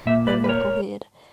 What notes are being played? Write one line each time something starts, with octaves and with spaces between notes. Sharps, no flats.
A#2 A#3 E5
B4 D5
B4
A#4 C#5